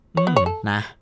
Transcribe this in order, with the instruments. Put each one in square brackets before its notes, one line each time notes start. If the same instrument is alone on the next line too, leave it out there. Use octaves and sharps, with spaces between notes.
[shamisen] C#5
B3
C#5
A4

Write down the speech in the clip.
อืมนะ